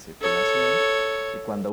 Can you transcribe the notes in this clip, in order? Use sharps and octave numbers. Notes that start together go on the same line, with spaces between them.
A4 C#5